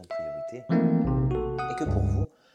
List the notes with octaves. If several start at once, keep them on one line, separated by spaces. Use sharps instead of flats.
E5
E3 F3 A3 A#3 C4 D#4
A#1 C3
F#4 A4
F#5 D#6
C#2 G2